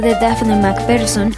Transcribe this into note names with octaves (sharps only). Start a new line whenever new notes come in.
D#5
F5
G5
A#2 A5
D4 G5
A#2 G5
A3 F5
A#2 D5
D4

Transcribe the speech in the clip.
de Daphne McPherson,